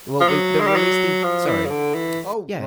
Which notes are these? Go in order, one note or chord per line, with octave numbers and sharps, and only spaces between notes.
F3
F#3
G#3
G3
F#3
F3
E3
C#3
D3
E3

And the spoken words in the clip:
Well, we, they were released in. Sorry. Oh, Yeah.